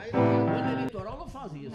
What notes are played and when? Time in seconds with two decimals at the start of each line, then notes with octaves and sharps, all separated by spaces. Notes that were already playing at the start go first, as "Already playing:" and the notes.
0.13 A2 C3 E3 G3 B3
0.48 D#3
0.64 C3